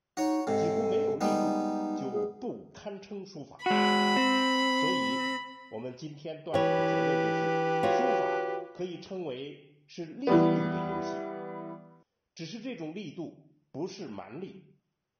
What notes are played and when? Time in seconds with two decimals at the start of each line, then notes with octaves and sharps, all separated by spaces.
0.17 D#4 F#4 C#5
0.47 G#2 C3 A4
1.21 G3 G#3 B3 D#4
2.12 G#4
3.66 G#3 F#4 B5
4.16 C4
6.54 E3 G4 B4 C#5
7.83 F4 F#4 C#5
10.27 E3 G3 B3